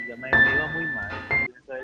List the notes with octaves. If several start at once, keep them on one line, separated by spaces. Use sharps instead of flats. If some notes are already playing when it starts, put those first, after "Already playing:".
Already playing: B6
A6
C7